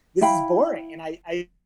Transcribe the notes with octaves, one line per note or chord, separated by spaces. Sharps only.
E4 F5 G5 B5